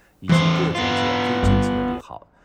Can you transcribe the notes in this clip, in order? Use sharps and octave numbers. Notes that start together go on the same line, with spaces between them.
E2 E3 C5
B3 F4
G1